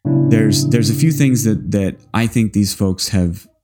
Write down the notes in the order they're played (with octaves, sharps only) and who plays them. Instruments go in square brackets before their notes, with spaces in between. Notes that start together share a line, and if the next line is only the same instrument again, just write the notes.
[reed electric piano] A2 C#3 F#3 B3 D4 E4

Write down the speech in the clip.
there's there's a few things that that I think these folks have